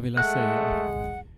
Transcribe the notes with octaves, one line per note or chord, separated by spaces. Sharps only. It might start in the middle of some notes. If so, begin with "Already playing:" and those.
G#3 A3 F#5 F#6